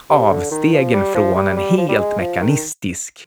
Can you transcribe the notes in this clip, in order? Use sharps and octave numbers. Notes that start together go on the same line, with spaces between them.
C3
D3
D#3
F3
G3
F3
G3
G3
F3
G3
G#3
F3
D#3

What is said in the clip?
avstegen från en helt mekanistisk